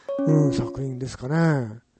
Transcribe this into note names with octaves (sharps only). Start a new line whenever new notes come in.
C#5
C#4
F4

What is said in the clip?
うん、作品ですかね。